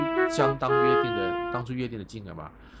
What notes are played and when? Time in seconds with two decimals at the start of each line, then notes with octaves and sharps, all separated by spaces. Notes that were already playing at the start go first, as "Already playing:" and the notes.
Already playing: E4
0.16 F#4
0.38 A4
0.42 G#4
0.68 F4 G#4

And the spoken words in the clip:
相当约定的当初约定的金额嘛。